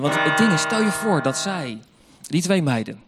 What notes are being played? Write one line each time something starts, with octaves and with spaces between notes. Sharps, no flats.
C3 D#3 G3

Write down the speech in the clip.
Want het ding is, stel je voor dat zij die twee meiden.